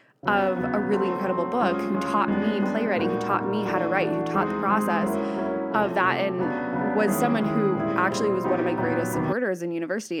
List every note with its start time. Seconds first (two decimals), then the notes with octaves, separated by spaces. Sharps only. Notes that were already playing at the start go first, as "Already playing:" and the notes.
0.23 C#3 F#3 B3
0.57 C#3 F#3 B3
0.92 F#3 A3 C4
1.25 F#3 A3 C4
1.60 G#3 C#4 F4 G#4
1.94 G#3 C#4 F4 G#4
2.28 G#3 B3 D4 G4
2.62 G#3 B3 D4 G4
2.96 A#2 G3 A#3 D#4 F#4
3.30 A#2 G3 A#3 D#4 F#4
3.65 E3 A3 D4 F#4
3.99 E3 A3 D4 F#4
4.34 G#3 C4 D#4 G#4
4.68 G#3 C4 D#4 G#4
5.02 F#3 A#3 C#4 E4
5.36 F#3 A#3 C#4 E4
5.70 C3 F3 A3
6.04 C3 F3 A3
6.38 C#3 F#3 B3 D4
6.73 C#3 F#3 B3 D4
7.07 D#3 G#3 C#4 E4 G#4
7.41 D#3 G#3 C#4 E4 G#4
7.75 A#2 G3 C4 E4 G#4
8.10 A#2 G3 C4 E4 G#4
8.44 A#2 F#3 B3 D#4 G4
8.78 A#2 F#3 B3 D#4 G4
9.12 C3 D#3 F#3 B3